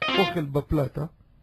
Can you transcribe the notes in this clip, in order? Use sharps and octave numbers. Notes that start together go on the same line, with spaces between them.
D#5
C4
F4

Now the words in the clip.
אוכל בפלטה,